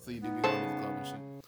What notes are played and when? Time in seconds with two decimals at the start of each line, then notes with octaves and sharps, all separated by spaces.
0.22 B3 D#4
0.44 C#3 G#3 A4 C5 A5